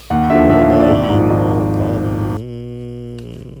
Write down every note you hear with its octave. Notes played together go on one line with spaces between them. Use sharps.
D#2 F#5
D3 F3 E5
D#2 E5
F5
D3 F3
D5
G#1 D5
G#2 F3
G#1 D#5
F3